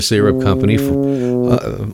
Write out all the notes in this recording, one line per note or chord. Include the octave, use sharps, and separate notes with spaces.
C3
C#3
B2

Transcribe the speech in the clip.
syrup company for uh,